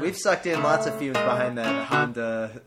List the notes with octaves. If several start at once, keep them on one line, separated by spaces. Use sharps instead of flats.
A#2 C#3 A3
A#2 G#3 A#4 D#5
A#2 C#4 C#5
D3 F#4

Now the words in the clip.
we've sucked in lots of fumes behind that Honda.